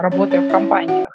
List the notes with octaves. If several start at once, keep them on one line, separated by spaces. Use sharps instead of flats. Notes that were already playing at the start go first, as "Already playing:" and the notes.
Already playing: F#3
C#4 C#5
C#4 C#5
E4 E5
F#4 F#5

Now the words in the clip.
работая в компаниях